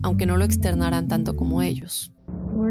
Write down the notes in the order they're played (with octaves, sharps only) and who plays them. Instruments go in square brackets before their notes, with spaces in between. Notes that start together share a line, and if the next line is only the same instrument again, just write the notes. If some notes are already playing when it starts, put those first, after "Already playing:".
Already playing: [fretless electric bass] G1
G3
F2
A3
D2
C4
C3
A3
D2
C4
C3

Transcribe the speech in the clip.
Aunque no lo externaran tanto como ellos.